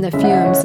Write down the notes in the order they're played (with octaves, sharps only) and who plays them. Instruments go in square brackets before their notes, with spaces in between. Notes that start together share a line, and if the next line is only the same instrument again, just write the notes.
[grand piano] C#3 G#3 C#4 E4 E5
F#5
E5
C#5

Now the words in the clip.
the fumes